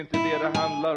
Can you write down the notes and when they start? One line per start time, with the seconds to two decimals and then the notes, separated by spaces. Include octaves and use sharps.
0.14 E4
0.55 G#5